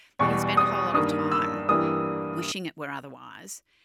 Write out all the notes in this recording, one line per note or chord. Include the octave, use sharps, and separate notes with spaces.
E2 B2 G3 C#6
D#6
G2 D#3 A#3 D#6
E6
G2 E3 G3 A#3 D#6